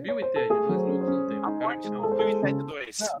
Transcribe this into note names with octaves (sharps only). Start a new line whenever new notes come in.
C#5
C5
A4
A3 G#4
F#3
C5
C#4
C5
C#4
G#3
D#4
D#4
G#3
G#3 A4
C5
G#3 A4
C#3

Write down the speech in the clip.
Bill e Ted, dois loucos no tempo. A o cara morte é do. Bill e Ted 2.